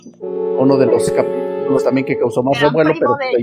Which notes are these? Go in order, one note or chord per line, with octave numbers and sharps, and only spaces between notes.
F#3 C#4 G#4 A4